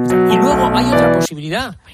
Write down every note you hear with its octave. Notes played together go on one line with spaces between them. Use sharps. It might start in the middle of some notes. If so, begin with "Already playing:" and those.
Already playing: B2
F#3
A3
B1
B2
E3 D5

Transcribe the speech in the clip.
y luego hay otra posibilidad